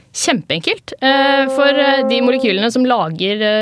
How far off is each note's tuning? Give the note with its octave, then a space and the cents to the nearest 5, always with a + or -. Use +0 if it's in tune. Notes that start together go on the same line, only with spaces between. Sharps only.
C4 +25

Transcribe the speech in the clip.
kjempeenkelt. Eh, for eh, de molekylene som lager